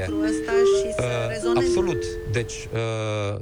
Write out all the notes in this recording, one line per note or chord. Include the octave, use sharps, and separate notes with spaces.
D#4
A4
G4
D#5
F4
A4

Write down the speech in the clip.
lucrul ăsta și să uh, rezoneze. Absolut. Deci, uh,